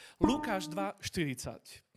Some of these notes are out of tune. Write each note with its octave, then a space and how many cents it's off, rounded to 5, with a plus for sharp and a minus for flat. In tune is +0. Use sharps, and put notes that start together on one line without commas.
D4 +45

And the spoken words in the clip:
Lukáš 2.40.